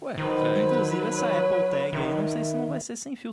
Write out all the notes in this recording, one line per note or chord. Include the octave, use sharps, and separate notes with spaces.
D#3 F#3 B4 C5
C#5
D#3 E5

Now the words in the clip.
Ué, É, Inclusive essa Apple Tag aí, não sei se não vai ser sem fio